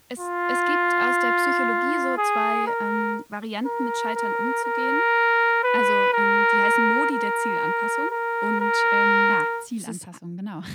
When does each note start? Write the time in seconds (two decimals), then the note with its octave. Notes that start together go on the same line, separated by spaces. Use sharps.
0.19 F4
2.18 G#4
2.67 A#4
3.66 A#4
4.15 A#4
4.65 A#4
5.64 B4
6.13 A#4
7.12 A#4
8.11 A#4
8.61 A#4